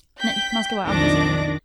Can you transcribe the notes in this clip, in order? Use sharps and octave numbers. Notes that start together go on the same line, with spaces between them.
G5 G6 B6
B1 F2 D#3 D4 D6 A#6